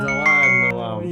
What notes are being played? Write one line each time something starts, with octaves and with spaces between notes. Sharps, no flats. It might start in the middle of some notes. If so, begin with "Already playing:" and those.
Already playing: F6
C#7
C#6 C7
C#7